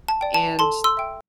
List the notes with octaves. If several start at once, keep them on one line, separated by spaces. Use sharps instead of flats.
A5
D5 G5
A5
A4 A5 C6
C6 E6
E5 G5